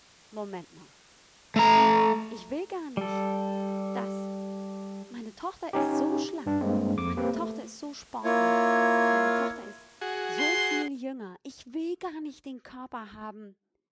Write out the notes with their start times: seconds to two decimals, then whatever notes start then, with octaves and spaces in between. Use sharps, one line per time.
1.56 A3 A#5
2.97 G3 A4
5.73 C#4 D#4 G4
6.46 G2 D4
6.61 G2 G#3 A#3 C4
6.97 F2 D6
7.17 A#3 C4 G4 B4
7.34 A3
8.24 A#3 E4 F4 C#5
10.01 F#4 G#4
10.38 C6